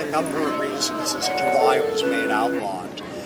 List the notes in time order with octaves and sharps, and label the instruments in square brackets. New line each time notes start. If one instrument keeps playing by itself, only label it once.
[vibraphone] C#4 D#4 F#4
D#4 C6 E6
[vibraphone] C#5 D5 [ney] F#5
[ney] A4 [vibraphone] A#4
[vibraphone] C#4 F4 [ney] B4